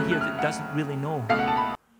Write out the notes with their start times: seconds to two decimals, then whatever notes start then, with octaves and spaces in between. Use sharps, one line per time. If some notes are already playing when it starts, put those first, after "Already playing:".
Already playing: F2 C#3 F#3 A3 F#6
0.11 F#6
0.21 F6
0.39 F#5
1.29 C#2 B2 A3 F5
1.39 F#5
1.48 A5
1.57 B5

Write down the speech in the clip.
here that doesn't really know